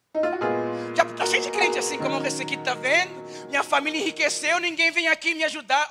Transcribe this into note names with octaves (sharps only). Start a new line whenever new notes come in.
D#4
F4
F#4
A#2 G#3 B3 F4 G#4
F#4 A#4
G#4
F#4 A#4
D#3 F#3 C#4